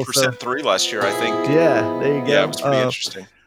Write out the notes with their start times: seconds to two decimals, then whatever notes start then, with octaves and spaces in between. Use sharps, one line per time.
0.25 B4
0.69 F3 B3 D#5
1.01 E4 G#4